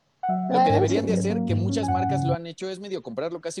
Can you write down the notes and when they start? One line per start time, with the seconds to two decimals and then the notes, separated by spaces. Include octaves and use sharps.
0.23 F#5
0.29 F#3 E5
0.49 A#3
0.69 G#2
0.89 C#4
1.09 F#3
1.29 A#3
1.49 G#2
1.69 C#4
1.83 G#5
1.88 F#2 F#5
2.09 C#3